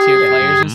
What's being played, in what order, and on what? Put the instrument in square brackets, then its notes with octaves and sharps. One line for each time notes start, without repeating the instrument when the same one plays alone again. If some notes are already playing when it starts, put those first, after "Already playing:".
Already playing: [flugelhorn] G4 [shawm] G#4